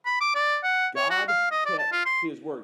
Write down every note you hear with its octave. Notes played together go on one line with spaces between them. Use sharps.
B5
D6
D5
F#5
C#5
F#4
F5
D#5
D5
A5
F4
C6